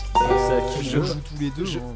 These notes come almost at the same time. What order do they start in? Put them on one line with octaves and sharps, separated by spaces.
A#5 B4 F#5 G4